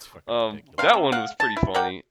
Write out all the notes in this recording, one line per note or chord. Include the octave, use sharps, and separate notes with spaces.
C3 F5 C6
C3
F5 F#5
A5
E4
A#4 D5 F#5 G5